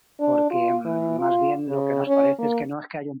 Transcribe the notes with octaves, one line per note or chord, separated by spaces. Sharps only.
D4
F4
E3
F4
C#3
C#4
A#3